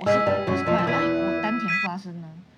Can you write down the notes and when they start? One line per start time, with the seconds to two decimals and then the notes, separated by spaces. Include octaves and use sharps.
0.06 G#2 G#3 E6 G#6 B6 D#7
0.26 G2 G3
0.47 F#2 F#3
0.66 F2 F3
0.78 F3
0.87 E2 E3 E6 G#6 B6 D#7
1.68 G#6 B6 D#7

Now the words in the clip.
我是我是快的，哎，我丹田发生呢。